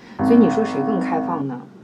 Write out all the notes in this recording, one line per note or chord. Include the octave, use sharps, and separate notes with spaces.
G#1